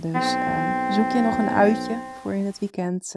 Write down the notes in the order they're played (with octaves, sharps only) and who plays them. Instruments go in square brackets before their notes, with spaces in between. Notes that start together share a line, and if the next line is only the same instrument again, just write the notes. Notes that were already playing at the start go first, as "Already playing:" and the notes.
[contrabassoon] B1 [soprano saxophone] C4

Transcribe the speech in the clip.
Dus uh, zoek je nog een uitje voor in het weekend.